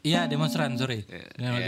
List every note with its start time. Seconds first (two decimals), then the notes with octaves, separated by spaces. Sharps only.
0.14 A#3 C4 D5 G#5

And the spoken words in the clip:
Iya demonstran sorry. Iya, Demo- iya.